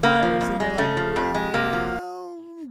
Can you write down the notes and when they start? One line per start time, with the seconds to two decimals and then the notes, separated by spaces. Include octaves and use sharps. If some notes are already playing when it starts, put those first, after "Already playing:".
0.03 C#3 A#3
0.23 F3
0.41 F2
0.60 G#3
0.78 C#3 A3
0.97 F3
1.16 F2
1.34 G#3
1.54 C3 A#3
1.73 F3